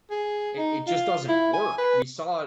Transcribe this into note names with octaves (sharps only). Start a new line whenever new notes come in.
G#4
D#4
F4
E4
G#5
B4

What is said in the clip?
it, it just doesn't work. We saw it.